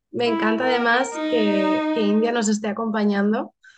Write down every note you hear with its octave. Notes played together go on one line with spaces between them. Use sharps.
E4
A#4
D#4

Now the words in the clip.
Me encanta además que, India nos esté acompañando,